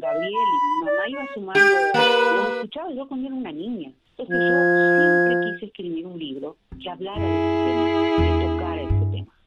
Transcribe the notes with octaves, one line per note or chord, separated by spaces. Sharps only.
E5
B5
D5
C#5
G4
A#3 B4
F3 G#6
C4
F#2 E4 G#4
E2 D4
G2